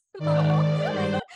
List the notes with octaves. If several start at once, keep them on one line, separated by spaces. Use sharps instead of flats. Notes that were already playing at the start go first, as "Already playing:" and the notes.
G#2 D#3 D5
G2 C5